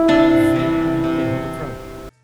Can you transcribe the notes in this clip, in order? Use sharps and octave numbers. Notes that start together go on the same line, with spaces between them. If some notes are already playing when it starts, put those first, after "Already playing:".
Already playing: G3 E4
C3 D4
E3 G3
C3